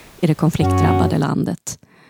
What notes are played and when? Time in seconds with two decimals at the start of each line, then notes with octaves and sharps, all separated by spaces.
0.60 F#2 C#4 F#4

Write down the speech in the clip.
i det konfliktdrabbade landet.